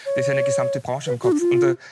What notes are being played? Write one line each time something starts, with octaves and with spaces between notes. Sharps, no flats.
C#5
B4
F#4
D4
F4